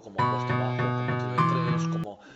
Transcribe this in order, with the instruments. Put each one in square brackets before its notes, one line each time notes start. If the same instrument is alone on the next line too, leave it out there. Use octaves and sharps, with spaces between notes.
[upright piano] B2 B5 C#6
B2
B2
B2
E3 C6 D6
E3